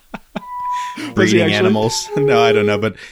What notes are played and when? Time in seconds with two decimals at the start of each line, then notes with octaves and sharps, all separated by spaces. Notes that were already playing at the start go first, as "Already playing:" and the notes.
0.40 B5
0.99 A#2
1.39 F#4
1.73 A5
2.08 G#4